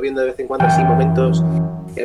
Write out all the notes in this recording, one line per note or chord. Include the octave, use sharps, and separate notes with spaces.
F#2 E3 G5